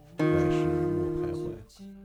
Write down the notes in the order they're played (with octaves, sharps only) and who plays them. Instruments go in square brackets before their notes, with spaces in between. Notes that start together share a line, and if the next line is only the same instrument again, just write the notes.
[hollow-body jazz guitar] D#3 [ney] F4